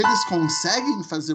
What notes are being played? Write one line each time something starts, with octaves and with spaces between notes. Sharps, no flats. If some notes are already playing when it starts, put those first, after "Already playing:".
A5 B5 C6 F#6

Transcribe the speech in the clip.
eles conseguem fazer